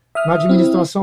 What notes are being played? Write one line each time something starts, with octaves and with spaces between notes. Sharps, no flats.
E5 D#6 F6
C4 E4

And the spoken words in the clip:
na administração?